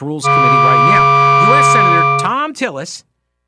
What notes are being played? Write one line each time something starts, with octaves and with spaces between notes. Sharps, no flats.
C#3 B5 D6